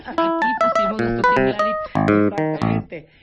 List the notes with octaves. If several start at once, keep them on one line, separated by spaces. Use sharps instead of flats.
E4
A5
E5
E5
A#2
B4
C3
D#5
G#1
G#2
D#3
A1